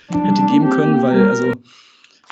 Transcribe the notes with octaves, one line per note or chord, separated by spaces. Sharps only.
F3 D4
G3
G3
A#3
C4 G4
A#3
G3 A#4